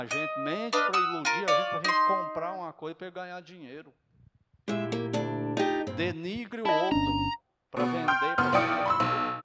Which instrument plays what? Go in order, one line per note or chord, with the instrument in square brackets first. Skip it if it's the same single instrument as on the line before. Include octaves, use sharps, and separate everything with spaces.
[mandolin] D#5
D4 B4 D#5 F5
F#5 D#6 E6
F4 A#4
F4 C#5 D5
D#4 C6
[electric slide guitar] A#2 E4 G4 [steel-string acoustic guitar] G#3 E5
[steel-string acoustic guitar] A#3
D2 D4
[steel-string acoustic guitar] D#4 G4 [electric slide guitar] F4 D#5
[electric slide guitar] G2 A#2 [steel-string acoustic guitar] C4
[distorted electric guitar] E4 [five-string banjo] D#5 A5
[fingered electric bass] G1 C#4 D4 [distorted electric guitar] A#5
[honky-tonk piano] B2 B3
G5 C6 F6 G6
F#1 B3 C6 F6
B1 E4 D5 G5 D#6 C#7
B5 C6 E6
B1